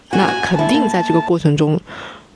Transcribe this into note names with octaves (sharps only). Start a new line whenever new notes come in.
F#4 G#5
G4
F#4
E4 A5
A#3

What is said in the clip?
那肯定在这个过程中，